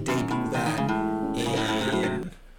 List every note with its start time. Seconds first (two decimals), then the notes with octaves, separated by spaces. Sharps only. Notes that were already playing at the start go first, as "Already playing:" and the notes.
Already playing: C3 D#3
0.08 F#2 C#4
0.30 A2 A3
0.54 C3 E3
0.66 D#3
0.78 C#3 G#3
0.89 A2
1.00 E4
1.23 C#4
1.46 C#3 F#3
1.57 A2
1.68 A2 A3
1.81 C3
1.92 A2 F#3
2.03 C3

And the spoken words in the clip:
debut that in.